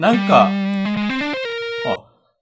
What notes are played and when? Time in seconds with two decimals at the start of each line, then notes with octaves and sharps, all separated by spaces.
0.14 G3
0.85 G#3
0.97 G#3
1.09 C4
1.21 D4
1.34 C5
1.45 A#4